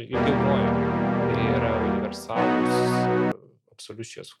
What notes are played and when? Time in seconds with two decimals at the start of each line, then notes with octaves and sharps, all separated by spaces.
0.12 E2 B2 G3 A#3
2.34 B2 F#3 B3 D#4 F#4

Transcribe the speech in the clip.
ilgiau groja. Ir jie yra universalūs, absoliučios,